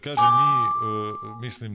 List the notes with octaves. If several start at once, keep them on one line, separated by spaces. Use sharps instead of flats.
G#5 D6